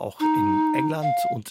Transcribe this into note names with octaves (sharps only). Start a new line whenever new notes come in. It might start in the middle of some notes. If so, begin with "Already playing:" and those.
D#4
F5